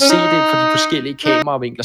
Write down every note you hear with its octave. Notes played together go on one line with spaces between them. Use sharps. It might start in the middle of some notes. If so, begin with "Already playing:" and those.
C#4
D#4
D#4